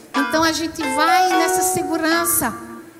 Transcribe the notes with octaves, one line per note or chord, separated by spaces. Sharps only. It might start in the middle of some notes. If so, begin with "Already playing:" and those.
A#3 B4 G#5 G6
A#5
A4 C5
F#5
F#4 A#4
A#3